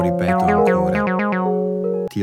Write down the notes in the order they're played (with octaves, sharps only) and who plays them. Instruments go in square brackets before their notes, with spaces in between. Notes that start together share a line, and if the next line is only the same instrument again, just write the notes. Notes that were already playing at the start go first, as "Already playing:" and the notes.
Already playing: [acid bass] F3 [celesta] C#5
[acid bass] F#3 [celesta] F5
[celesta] F#5
[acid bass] G#3 [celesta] G#4
[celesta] A#4
[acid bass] F#3 [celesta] C5
[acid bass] G#3
F#3
G#3
F#3
[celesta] G#4
A#4